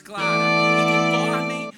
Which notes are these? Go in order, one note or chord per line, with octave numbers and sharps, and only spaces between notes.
E3 A3 B3 A4 D5